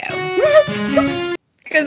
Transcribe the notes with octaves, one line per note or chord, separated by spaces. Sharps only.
F#4
D5
G#3
C#4
F4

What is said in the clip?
go. Because